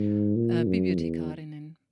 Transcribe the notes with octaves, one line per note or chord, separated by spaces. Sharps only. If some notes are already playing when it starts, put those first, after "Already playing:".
Already playing: G#2
A#2
F#2
E2